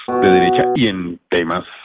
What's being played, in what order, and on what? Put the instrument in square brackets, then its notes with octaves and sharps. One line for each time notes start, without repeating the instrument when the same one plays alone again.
[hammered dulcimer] B2